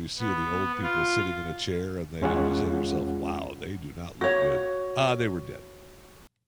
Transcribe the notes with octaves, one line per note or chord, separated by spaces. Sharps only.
B3
F4
E2 G#3 C#4 F4 G#4 F#5
F#4 C#5